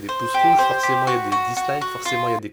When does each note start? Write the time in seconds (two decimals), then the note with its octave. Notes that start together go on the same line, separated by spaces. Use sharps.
0.09 C5
0.34 G4
0.58 C5
0.83 G4
1.07 F#4
1.32 F#4
1.57 F#4
1.81 F#4
2.05 F4